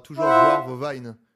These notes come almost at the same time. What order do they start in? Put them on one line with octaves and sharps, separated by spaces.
E4 C5 F#5 E5 F4